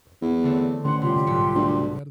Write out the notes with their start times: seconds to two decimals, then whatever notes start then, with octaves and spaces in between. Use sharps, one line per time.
0.22 E2
0.43 D3 A3 C4
0.84 A1 D3 F#5 C6
1.02 C3 G3 F4 G4 C6
1.26 B1 G#2 C#7
1.55 D2